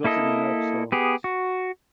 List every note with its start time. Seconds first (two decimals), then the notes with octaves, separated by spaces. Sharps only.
0.04 A#3 E4 A4 D#5
0.92 B3 G4 G#4
1.24 F#4